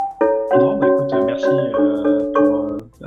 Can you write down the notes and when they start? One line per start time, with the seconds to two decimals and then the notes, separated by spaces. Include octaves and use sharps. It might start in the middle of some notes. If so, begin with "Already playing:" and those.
Already playing: G5
0.21 E4 A4 C#5
0.51 C#4 F#4 C#5 F#5
0.82 C#4 F#4 C#5
1.12 C#4 F#4 C#5 E5
1.28 D5
1.43 C#4 F#4 C#5 D5
1.58 D5
1.74 D4 A4 C#5 C#6
2.04 D4 A4 C#5
2.35 D4 A4 C#5 C#6